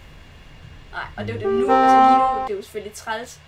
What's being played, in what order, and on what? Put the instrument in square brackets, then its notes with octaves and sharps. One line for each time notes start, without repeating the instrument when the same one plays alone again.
[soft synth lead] G#2
G4
[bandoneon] C4 [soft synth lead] A#4
[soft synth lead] C6